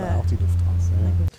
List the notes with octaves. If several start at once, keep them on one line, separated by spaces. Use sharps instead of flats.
F2
F2
F2